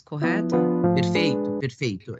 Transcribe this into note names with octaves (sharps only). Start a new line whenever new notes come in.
F3 B3 E4
F3 B3 D4 F4 B4
G#2 F3 A3
G#3 D4 G#4 B4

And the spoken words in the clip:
correto? Perfeito, perfeito.